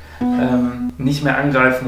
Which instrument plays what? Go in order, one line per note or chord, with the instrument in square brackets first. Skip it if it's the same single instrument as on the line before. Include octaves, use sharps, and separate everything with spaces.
[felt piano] B3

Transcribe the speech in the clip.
ähm, nicht mehr angreifen.